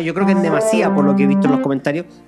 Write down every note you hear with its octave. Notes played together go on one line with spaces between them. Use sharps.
G3
G3
A3
A3
F3
G3
C4